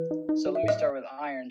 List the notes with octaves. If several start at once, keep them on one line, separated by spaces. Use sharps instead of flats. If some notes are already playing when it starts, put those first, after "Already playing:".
Already playing: E3 B4
D#4
D#4
F#3
E5
A2 D#5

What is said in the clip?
So let me start with iron.